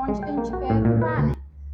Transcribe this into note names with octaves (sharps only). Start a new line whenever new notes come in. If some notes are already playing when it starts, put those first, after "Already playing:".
G#3
G5
A#3
F#4
A2
A#2
B4
D2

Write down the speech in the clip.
onde que a gente quer que vá, né?